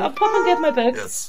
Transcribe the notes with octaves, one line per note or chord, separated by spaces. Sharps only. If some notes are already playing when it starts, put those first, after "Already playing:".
D6
A4
A#4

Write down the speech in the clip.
I'll pop and get my book. Yes.